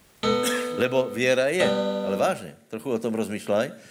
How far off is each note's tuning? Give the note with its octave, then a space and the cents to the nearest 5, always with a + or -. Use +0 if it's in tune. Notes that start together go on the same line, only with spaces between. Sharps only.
B3 +0 D#4 +0 A4 +20
G3 +0 B3 +0 D4 +35